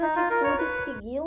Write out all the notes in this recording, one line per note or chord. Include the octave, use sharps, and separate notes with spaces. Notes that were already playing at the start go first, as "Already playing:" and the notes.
D#4
F4
A#4
C#5
B4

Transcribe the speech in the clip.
atitudes que guiam